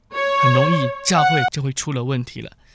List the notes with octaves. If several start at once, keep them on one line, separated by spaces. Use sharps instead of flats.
C#5
F#5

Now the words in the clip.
很容易教会就会出了问题了。